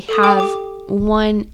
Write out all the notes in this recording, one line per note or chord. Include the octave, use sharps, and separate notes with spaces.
A4 D#6
G5 D6
G4 D6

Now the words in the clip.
have one